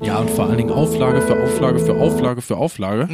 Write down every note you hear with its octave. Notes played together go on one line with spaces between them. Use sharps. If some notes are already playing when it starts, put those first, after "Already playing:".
Already playing: E2 E3 A3
E2
E3 A3
A4
E2 B4
E3 A3
E2